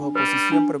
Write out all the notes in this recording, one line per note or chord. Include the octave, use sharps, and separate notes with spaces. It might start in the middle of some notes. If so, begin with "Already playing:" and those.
Already playing: D4
G3 B4
D4